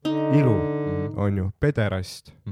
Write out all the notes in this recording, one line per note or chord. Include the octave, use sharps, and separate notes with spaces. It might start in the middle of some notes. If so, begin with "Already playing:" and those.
D3 D#4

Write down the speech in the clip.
ilu mm, -hmm. on ju, pederast mm.